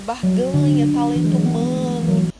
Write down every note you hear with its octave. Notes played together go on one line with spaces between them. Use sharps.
F#3
D3
E3
G#3
F#3
G#3 B3
G#3 B3
A3
E3
F#3